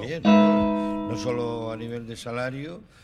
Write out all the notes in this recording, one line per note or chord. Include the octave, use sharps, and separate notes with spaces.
G#3 D#4 B4 E5